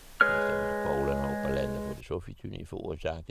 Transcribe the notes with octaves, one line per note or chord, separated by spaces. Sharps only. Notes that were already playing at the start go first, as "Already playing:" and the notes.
G#3 G#4 B4 C#5 F6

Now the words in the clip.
Eerst hebben de Polen een hoop ellende voor de Sovjet-Unie veroorzaakt.